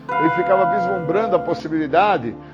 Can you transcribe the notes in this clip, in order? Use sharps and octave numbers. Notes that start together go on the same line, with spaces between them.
B4 F5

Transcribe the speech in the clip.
ele ficava vislumbrando a possibilidade